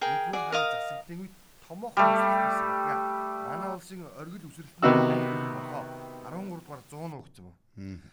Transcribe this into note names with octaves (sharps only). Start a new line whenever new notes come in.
G#4 A#4 G5
F#4 G#4 D5
A#4 D#5 F5 D#6
G3 A3
C3 D#3 B3 D#4 F#4 E6